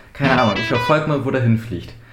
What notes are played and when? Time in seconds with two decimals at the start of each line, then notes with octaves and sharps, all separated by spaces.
0.24 E2
0.38 D5
0.56 E4
0.75 B4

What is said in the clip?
Keine Ahnung, ich verfolge mal, wo der hinfliegt.